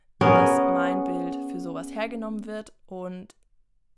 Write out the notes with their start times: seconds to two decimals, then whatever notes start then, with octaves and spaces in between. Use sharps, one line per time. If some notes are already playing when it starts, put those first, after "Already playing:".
0.21 B3 C#4 G#4 A#4